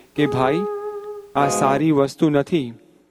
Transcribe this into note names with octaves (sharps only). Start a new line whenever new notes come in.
G#4
G#2 B2 G#3 F5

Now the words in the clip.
કે, ભાઈ, આ સારી વસ્તુ નથી.